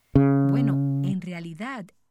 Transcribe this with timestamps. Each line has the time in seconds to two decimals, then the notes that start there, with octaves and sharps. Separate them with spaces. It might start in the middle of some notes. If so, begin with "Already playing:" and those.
0.15 C#3